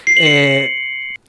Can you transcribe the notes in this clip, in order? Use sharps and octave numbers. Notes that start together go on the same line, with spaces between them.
C7
F#7
C#7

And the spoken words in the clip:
eh,